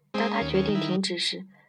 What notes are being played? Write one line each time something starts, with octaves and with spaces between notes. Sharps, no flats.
G#3 C4
C#4
D#2
C#4
D#3
E4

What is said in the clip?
当他决定停止时，